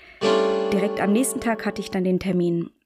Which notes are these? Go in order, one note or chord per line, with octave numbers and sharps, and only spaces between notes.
G3 A3 C#4 D4 E4 F4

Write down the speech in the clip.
Direkt am nächsten Tag hatte ich dann den Termin